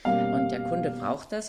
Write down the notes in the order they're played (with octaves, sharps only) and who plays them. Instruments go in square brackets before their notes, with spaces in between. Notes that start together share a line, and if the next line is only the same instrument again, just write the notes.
[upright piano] B2 G3 A#3 C#4 F5